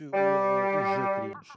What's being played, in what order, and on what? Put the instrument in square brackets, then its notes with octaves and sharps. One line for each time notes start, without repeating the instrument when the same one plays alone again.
[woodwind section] G3